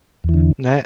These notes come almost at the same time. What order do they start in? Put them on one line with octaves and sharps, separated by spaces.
E2 E3 D3